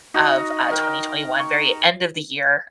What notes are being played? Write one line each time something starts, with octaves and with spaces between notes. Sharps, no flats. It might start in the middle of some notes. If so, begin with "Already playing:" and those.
D#4 F#4 D#5
A#4 G5
C#6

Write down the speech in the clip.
of uh, 2021, very end of the year.